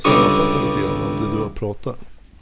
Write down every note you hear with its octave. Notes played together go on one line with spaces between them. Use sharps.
C#2 G2 D3 C#6 D#6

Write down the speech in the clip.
Sammanfatta lite grann om det du har pratat